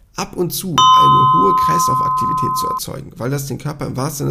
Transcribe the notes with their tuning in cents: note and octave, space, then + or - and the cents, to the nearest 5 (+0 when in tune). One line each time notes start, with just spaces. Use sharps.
C6 -30 D#6 +30